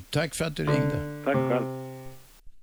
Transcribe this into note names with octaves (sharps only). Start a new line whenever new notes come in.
D3
C3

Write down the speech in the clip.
Tack för att du ringde. Tack själv.